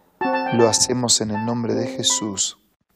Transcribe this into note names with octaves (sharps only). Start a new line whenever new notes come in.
C4 F#4 A5
A5
G5
A5
A5
C4 G4
B5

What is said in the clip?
Lo hacemos en el nombre de Jesús.